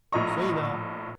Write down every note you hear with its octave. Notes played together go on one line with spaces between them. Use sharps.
A#1 A2 F3 D#5 A#5 C#6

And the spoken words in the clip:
所以呢，